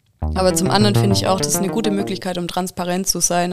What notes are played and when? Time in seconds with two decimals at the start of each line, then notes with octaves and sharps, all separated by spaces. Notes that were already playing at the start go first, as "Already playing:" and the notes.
0.22 D#2
0.36 F#3
0.51 E3
0.66 C3
0.81 A#2
0.95 A#2
1.11 G2
1.25 A3
1.40 D3
1.54 F3
1.69 D#3
1.84 D#3
1.99 A#2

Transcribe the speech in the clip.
aber zum anderen finde ich auch, das ist eine gute Möglichkeit, um transparent zu sein.